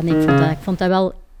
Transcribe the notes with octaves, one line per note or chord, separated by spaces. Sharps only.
D#3
C#3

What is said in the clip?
nee, ik, vond dat, ik vond dat wel